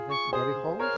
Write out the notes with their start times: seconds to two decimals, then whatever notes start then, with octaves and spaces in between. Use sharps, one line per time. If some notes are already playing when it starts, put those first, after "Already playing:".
Already playing: F4 G#4
0.10 C#6
0.33 G#4 C5 D#6
0.79 A#4 C#5 F6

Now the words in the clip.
glory holes.